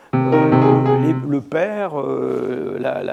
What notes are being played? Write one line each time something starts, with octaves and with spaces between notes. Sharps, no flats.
C3
D#3 A#4
C3
G#4
C3
G#4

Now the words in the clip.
euh, le père, euh,